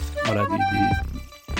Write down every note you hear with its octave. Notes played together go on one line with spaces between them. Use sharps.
D5
E5
C#5
E4
G5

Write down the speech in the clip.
voilà, des, des,